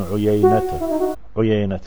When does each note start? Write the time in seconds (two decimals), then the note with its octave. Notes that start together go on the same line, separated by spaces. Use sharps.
0.43 F#4
0.80 E4
0.91 D#4
1.00 F#4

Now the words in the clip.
عيينة عيينة